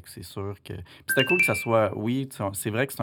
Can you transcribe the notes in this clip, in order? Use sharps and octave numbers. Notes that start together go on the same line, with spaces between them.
G6
F7
E7
D7